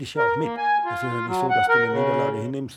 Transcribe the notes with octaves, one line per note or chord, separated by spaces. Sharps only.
A#4
A#3
G#5
F4
F#3
F#5
A#4
C#3